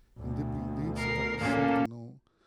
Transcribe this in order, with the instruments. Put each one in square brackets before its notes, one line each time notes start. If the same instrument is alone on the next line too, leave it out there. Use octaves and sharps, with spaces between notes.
[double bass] D2 B2
[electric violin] A#4 C7
[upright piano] A#2 C#4 [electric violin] A#3 A4